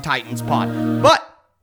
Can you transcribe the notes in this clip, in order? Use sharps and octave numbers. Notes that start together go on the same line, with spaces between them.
A#2 A#3 D#4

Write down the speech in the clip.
Titans Pod. But